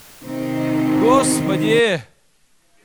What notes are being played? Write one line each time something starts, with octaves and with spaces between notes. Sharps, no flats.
C3 D#3 C4 D#4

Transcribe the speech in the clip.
Господи,